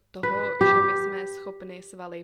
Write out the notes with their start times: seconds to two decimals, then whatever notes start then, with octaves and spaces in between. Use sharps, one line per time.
0.23 B4
0.61 G4